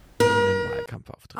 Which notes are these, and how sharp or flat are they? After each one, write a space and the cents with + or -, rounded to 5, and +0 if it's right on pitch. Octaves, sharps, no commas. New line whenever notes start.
A#4 +40